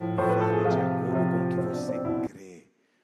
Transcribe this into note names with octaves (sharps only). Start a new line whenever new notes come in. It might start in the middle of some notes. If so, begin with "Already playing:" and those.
Already playing: A2 F3 E4
A2 F3 C5
B4
A4
G#4
C3 F3 F4
C3 F3
B2 C4
D4
C4
B2 E4